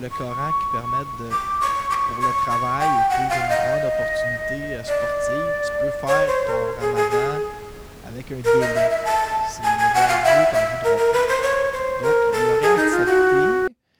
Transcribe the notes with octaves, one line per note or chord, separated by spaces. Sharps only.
C#6
D6
C#6
D6
C#6
C#6
C#6
G5
F#5
F5
D#5
D5
C#5
C5
A#4
G#4
G#4
G#4
A#4
D#5
E5
E5
A5
G#5
G#5
F#5
F5
E5
E5
A#4
A#4
B4
C5
C#5
C5
A#4
A4
G#4
D#4
F4
F#4